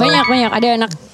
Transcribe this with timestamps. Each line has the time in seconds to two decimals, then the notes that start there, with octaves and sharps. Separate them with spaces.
0.04 D#6
0.09 G#6
0.14 B5
0.19 D6
0.24 C#7